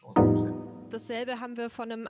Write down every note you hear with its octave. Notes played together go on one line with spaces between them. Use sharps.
F2 A2 F3 G3 B3 D#4